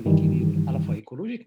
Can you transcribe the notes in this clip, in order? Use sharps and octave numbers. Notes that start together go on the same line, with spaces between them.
G2 D#3 E3 G3